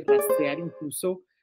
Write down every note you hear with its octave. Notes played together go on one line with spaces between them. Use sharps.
G#4
D5
C5